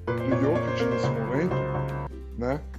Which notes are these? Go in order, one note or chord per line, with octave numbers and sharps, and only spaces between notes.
A#2 B4
C5
A#2 C#5
D5
A#3 C#5
C5
A#3 A#4
C5
C#2
F#3
C#2 C5
C#2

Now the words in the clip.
do Jokic nesse momento, né?